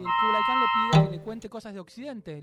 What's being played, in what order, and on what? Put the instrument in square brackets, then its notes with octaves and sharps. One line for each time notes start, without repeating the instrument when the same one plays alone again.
[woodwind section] A#5 C6 E6
[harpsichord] D#3 G3